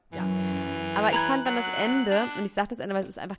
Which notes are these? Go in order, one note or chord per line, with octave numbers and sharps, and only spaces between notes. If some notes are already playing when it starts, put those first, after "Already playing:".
F#2 E3
A#5 B5 F#6 G#6
F#3
D4